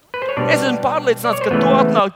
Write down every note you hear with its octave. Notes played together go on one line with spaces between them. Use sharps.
B4
C5
C#5
B2 G3 B3 D4 D5
D5
C#5
C5
C#2 C#3 E3 A3 B3 B4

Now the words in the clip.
Es esmu pārliecināts, ka tu atnāk